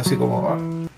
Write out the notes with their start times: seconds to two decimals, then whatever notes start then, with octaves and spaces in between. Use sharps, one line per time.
0.06 F#3
0.48 E3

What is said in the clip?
así como, "Ah,